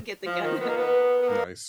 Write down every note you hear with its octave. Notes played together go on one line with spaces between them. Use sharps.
F3
D#3
B3
A#3
B3
B3
A#3